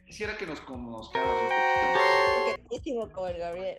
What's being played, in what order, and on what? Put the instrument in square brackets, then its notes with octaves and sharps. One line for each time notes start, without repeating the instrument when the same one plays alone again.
[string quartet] F#4 C5 [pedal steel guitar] A#4
[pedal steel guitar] G5 [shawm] A#5
[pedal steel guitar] G4 A4 [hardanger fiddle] C#5 C6